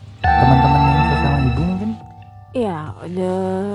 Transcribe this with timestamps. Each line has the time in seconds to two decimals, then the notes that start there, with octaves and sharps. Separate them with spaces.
0.24 D2 E3 A#3 F#5 G5 A5 E6